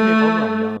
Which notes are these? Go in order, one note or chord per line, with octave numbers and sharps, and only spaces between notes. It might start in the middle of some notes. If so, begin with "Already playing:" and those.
Already playing: A3